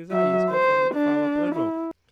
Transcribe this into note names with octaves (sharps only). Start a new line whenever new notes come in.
F#3 E5
C5
D4
E4